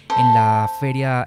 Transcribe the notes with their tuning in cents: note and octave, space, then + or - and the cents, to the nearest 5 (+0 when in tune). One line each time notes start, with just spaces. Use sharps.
A4 +0 C5 +0 B5 -35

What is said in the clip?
en la feria,